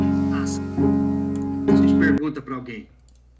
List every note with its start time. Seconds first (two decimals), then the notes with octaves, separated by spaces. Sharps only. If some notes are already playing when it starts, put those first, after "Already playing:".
Already playing: F#2 C#3 G#3
0.78 F#2 C#3 G#3
1.68 F#2 C#3 G#3